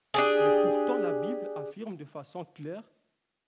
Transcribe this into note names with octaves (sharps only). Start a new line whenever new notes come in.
D4 G4 G#4